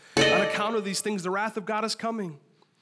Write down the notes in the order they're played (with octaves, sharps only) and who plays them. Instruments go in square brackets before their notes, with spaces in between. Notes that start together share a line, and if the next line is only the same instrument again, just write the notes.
[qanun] A4 D5 D#5